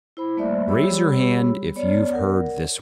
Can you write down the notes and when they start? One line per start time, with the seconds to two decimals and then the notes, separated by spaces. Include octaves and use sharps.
0.17 E4 C5 B5
0.37 G3 A3 A#3 C5 D5 E5
0.68 G3 G4 G#4 C#5 B5 E6
1.76 B3 C#5 D5
2.12 A#4 F#5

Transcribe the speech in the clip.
Raise your hand if you've heard this